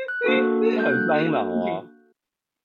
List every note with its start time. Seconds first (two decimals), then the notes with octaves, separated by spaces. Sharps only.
0.08 F#6
0.24 A#3 D4 F#4 A4
0.80 G6
0.90 F#6